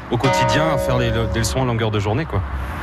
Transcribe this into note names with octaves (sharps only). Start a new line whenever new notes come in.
F#3 D#4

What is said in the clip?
quotidien à faire des leçons à longueur de journée, quoi.